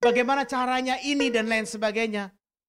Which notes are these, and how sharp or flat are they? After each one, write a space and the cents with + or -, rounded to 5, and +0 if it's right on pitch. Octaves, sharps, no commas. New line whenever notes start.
A#4 +45
A#4 +20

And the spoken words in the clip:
Bagaimana caranya ini dan lain sebagainya?